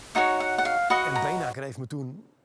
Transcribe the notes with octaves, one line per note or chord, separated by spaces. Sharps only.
D#4 F#4 C#5 F#5
F#5
F#5
F5
F#4 B4 D#5 F#5
A#5